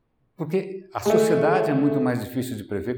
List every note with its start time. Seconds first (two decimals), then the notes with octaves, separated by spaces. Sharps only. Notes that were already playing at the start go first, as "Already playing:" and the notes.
1.06 G#3 A3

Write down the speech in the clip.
porque a sociedade é muito mais difícil de prever.